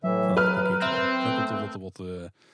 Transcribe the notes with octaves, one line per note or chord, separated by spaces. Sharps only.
A2 E3 F#3 E5
A#4 B4 F6
C4 E5
A3